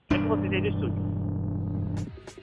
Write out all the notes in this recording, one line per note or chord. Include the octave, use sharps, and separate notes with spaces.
E1 G2 D4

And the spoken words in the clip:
É com vocês aí do estúdio.